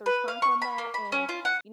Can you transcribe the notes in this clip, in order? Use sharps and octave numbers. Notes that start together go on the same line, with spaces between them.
B4
F5
C#6
B5
A#3
B5
C#4
F4
F#5